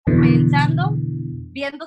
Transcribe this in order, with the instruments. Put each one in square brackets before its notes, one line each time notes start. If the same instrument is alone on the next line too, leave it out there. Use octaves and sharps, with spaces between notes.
[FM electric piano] F2 B2 D3 E3